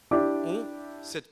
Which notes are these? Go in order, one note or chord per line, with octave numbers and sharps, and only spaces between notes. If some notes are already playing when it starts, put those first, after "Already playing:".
D4 E4 G4 D5 E5 D6